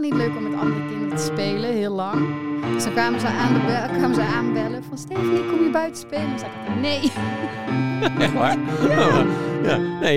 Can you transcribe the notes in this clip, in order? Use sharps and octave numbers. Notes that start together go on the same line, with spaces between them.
D3
D3
D#3
D3
A#2
A2
A2
C3
D3
G3
F3
D3
A#2
A2
G2
A2
C3
D3
D#3
D3
D#3
F3
G3
F3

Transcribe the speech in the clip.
niet leuk om met andere kinderen te spelen, heel lang. Dus dan kwamen ze, aan de kwamen ze aanbellen van... Stephanie, kom je buiten spelen? En dan zei ik altijd nee. Echt waar? Ja. ja. Nee,